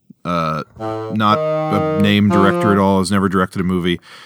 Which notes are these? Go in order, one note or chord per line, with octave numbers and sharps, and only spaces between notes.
A2
D#3
F3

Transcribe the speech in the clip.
uh, not a name director at all, has never directed a movie.